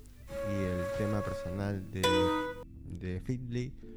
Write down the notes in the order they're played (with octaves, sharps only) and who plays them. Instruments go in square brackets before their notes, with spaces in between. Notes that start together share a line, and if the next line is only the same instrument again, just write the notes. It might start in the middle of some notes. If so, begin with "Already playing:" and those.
[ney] C#5
[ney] D#4 [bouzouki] B4